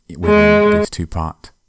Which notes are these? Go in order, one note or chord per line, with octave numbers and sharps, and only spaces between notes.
G#3